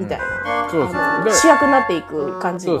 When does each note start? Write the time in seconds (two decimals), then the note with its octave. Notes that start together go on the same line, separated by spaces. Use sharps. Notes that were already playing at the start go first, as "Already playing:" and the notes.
0.18 B4 C5
0.45 A#3 D4 C6 C#6
0.67 F5
0.92 C#4 D4 A5
1.29 C#5 F5 A5
2.16 F#3